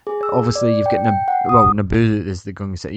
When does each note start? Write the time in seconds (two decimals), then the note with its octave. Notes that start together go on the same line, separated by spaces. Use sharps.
0.07 G#4
0.23 E6
0.55 D5
0.86 G5
1.04 G5
1.28 F#5
1.49 D#6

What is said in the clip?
obviously you've got Nab- well Naboo is the Gungan city.